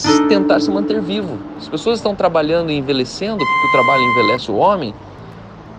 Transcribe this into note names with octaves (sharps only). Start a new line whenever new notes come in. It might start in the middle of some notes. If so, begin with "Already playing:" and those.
D4 D#4 A4
C6